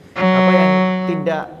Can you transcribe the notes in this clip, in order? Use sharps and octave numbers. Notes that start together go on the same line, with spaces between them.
F#3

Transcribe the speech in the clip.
apa yang tidak